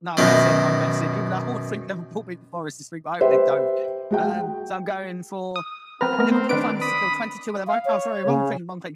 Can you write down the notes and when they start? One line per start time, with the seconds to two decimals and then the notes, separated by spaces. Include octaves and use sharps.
0.17 F#2 B2 D#3
3.21 G4 B4 C5 E5
4.11 G#3 F#4 G5
5.56 D#6
6.01 C4 A#4 B4 F6
6.18 A3 B3 A#4
6.32 C4
6.49 D#3 D4 B4 D7
6.81 B5 D#6
7.68 F5
7.85 C#5
8.26 C#3